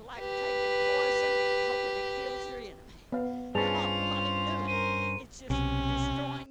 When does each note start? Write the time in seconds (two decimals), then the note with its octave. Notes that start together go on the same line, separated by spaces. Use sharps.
0.20 G4 B4
3.12 B3 F5
3.55 G2 C#4 F4 G#4 B4 C5 A5 F7
4.68 A#4 C5 D#7
5.50 B1 C3 C#4